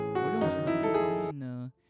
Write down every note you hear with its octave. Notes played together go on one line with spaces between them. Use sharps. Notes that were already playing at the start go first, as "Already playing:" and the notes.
Already playing: A2 E3 G#4
F#4
F#2 D#3 D#4
E4
A4
G#4